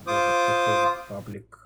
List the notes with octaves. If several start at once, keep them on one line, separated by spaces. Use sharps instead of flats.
F4 C5 D6 D#6